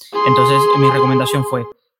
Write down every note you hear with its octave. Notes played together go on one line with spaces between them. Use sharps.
G#4 C6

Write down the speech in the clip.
Entonces, mi recomendación fue,